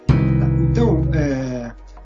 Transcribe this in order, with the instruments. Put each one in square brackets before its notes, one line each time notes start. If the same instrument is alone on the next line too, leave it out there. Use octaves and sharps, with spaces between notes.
[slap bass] C2 D#3 E3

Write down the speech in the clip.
Então, é,